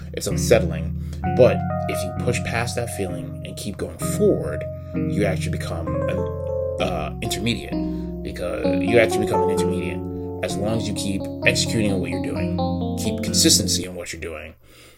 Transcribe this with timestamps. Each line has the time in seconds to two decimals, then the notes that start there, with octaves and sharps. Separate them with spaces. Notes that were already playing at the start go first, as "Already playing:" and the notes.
Already playing: D#2 C#3 F3
0.31 D#2 C#3 F3
1.23 F#2 C#3 F3 F#5
1.46 F5
1.70 D#5
1.93 D#5
2.16 F#2 C#3 F3
3.08 F2 C3 D#3
4.01 F2 C3 D#3 D#5
4.94 F2 C3 D#3
5.86 F2 C3 D#3 C5
5.94 C#5
6.02 C5
6.18 A4
6.49 A4
6.79 C2 C3 F3 F#4
7.25 F4
7.71 C2 C3 F3 D#4
8.64 F#2 F3 C#4
8.88 F4
9.11 F#4
9.34 A4
9.57 F#2 F3 A4
10.49 F#2 C#3 F3 F4
10.68 C#4
10.73 D#4
10.97 C#4
11.20 C#4
11.42 F#2 C#3 F3 D#4
11.66 C#4
11.89 C4
12.12 C#4
12.35 F#2 F3 D#4
12.58 C4
12.81 A#3
13.05 A3
13.28 F#2 F3